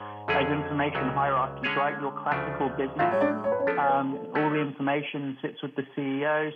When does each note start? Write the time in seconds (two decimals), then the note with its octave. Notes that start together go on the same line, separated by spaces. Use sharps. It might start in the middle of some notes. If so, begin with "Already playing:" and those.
Already playing: G#2 G#3 C#5
0.28 F2 D3 F#3 C#4 G#4 A4
0.95 C#2 C#3 F#3
1.63 D3 G#3 C#4 G#4 C#5
2.31 D2 C#3 F3 A3 D4
2.99 A2 F#3 A3 F4 F5
3.11 C#5
3.21 D4 D5
3.44 C#5
3.52 B4
3.59 C#4 C#5
3.67 F3 B3 D4 A4
3.83 C#5
3.89 B4
4.12 A4
4.35 F#3 A3 C#4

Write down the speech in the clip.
as information hierarchies, right? Your classical business. Mm-hmm um, all the information sits with the CEO.